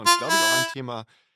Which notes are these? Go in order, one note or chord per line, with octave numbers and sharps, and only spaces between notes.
F4
E4